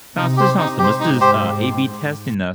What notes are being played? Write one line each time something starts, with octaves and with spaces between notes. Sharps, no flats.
C3 D#4
G4 C5
D#4
G4 C5
G#2 D#4
G4 C5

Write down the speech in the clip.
那事实上，什么是呃 A/B testing 呢？